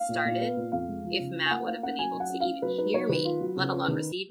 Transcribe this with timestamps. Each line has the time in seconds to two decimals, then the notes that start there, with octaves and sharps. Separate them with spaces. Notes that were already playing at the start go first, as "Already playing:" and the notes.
Already playing: F5
0.09 A#2
0.25 A#2
0.41 B3
0.57 A#2
0.72 F2 F5
0.88 G#3
1.04 F3
1.19 C#3
1.36 F4
1.46 G#5
1.51 A#3 F#5
1.67 A#3 F5
1.83 C#4 F#5
1.99 F#3 G#5
2.14 F#3
2.20 F#5
2.30 C#4
2.40 F5
2.46 C#4
2.62 F#3 B4
2.78 D#4 B4
2.94 F#3 C#5
3.09 D#3 B4
3.25 F4
3.41 F#3
3.57 C#3
3.72 C#4
3.88 D#3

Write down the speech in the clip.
started if Matt would have been able to even hear me, let alone receive